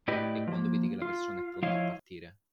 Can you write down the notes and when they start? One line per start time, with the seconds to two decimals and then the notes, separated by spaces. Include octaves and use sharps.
0.08 A2 E4 G4 B4 D5 D#5
0.48 F3 A#3
1.02 F4
1.62 F3 E4 C#5 D#5 F5